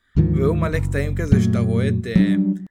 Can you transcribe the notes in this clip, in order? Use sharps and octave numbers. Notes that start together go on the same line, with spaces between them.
D2 G#2 D#3 F3
F#1
F#2 A#2 F#3 A3
F#3 G3 D4